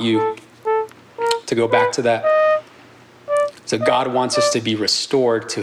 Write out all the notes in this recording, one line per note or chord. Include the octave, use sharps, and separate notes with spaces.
A4
A4
A#4
B4
D#5
D5
D#5
D5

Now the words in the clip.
you to go back to that? So, God wants us to be restored to